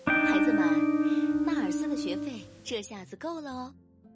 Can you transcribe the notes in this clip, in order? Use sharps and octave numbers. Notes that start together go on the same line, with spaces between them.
D4 D#4 G5